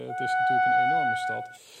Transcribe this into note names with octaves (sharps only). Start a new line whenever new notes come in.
F#5